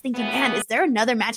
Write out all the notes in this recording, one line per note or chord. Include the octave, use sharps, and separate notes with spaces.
D2 C#3 E3 B3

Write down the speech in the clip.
thinking, man, is there another match?